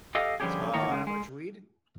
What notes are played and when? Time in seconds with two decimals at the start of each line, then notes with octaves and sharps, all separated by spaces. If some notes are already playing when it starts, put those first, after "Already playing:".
0.15 G4 A4 D#5 F5
0.40 D3 F3 G3 C#4 G4 G#4
0.74 D#3 A#3 A#4 C#5 A#5
0.89 C#3 G#3
1.07 G#3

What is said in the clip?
Smoking Uh, that much weed?